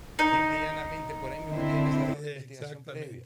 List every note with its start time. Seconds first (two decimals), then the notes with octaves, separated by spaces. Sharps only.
0.19 D#4
1.49 D3 C4 E4